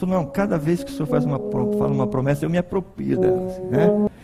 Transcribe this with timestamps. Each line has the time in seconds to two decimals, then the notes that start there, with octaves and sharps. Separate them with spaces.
0.18 C#4
0.78 C#4
1.07 B3
1.37 G#3
3.15 F#3
3.74 G#3